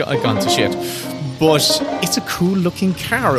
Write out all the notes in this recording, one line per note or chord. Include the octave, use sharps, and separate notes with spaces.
D#3 G#3 A#4
C4 C5
G3 G4
F4
F3 C4 D#4 F4
F3 C4 D#4
F3 C4 D#4 D#5
G4 G5
D#4 D#5
C#4 C#5
F5
F3 C4 D#4 G4 G5